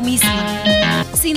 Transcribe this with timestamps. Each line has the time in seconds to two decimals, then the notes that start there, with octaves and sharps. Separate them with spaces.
0.23 G#3
0.66 D#5
0.82 E2